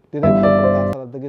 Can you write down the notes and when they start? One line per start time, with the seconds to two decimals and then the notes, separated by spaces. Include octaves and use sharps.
0.23 G1 G2 E3 G3 E5
0.43 D5
0.64 C5